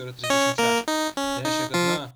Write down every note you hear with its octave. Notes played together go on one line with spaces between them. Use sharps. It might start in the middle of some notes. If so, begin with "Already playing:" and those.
D#5
C#4 C#5
A#3 A#4
D#4
C#4
D#4
F3 F4